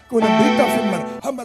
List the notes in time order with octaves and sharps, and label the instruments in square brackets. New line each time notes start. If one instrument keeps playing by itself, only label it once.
[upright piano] A3 [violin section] F#4 A4 E5 G5
[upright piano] B3
B3